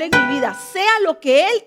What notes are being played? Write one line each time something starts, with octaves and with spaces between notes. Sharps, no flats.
B4 G5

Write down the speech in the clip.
en mi vida, sea lo que Él